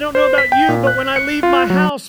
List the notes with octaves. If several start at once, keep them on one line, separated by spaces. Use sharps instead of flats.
C5
B6
G5
A#2
F#6
C#7
F4
F#3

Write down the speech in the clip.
don't know about you, but when I leave my house